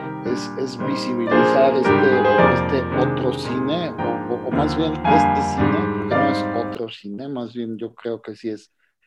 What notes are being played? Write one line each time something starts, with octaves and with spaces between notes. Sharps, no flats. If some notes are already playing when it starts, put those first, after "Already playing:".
Already playing: C3 D#3 G3 G4 A#4
A#2 G3 D4
A#2 G3 C4 D#4
D5
A#2 F3 A#3 D4 G#4 C5
G#2 G3 D4 G4 A#4
G4
G#4
G#4 C5
F2 C3 F3 A#3 A#4 D5
C3 D#3 G#3 D4
A#2 G#3 D#4
G#2 F3 A#3 D4 G5 A#5
D#2 D3 F3 A#3
F2 D3 G3 A#3 F5 G#5
G#2 G3 D4
G#2 G3 C4 D#4 D5 F5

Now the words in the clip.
es, es, visibilizar este, este otro cine, o, o, más bien este cine, porque no es otro cine, más bien yo creo que sí es